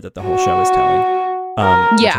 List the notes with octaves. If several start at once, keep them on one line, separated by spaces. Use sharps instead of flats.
F#4
A#4